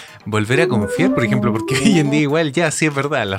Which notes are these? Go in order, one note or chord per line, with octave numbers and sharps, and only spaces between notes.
F#4
G#3
B4
C4
D5
G#3
G#3
E4
G4
C#3
G3
A3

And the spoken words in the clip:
volver a confiar, por ejemplo, porque hoy en día igual ya sí es verdad, la